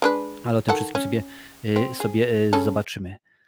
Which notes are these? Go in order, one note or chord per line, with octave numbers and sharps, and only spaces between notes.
G#3 D4 B4
D#3 A4 F#5
C#4
C4
G#4
C#3 C#4 A4